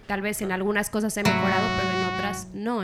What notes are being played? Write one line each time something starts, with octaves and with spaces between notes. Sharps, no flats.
G#2 C3 F#3 A3 E4 F#4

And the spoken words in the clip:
Tal vez en algunas cosas he mejorado, pero en otras no.